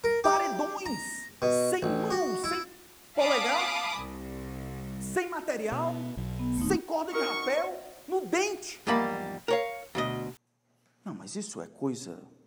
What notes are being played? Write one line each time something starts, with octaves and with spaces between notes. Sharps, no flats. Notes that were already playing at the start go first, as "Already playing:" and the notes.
A#4
G4
A#5
B2
A1
F#4
E4
F5 G#5 A5 B5 D6 D#6
C2
B2
B1
B3
D1 D#2 A3 C4 D#4
D#4 F#4 A#4 C#6
E2 G#2 F3 G3 A#3 B5
A#4 C#5 F5
D2 B2 D#5